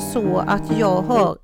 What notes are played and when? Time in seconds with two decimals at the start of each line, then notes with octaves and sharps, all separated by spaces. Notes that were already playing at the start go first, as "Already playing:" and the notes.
Already playing: G2 D#3 G#5
0.25 D#3
0.69 D#3
1.14 G3